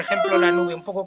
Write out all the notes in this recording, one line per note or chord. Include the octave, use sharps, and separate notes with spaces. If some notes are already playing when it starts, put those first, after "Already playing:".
F5
E5
G4
F4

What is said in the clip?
ejemplo, la nube, un poco